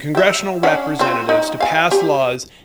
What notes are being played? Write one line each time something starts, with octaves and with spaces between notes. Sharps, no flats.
G4 E5
C#4 D4 F#5
C4 F4
D#4
F5 G#5
G4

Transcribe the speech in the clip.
congressional representatives to pass laws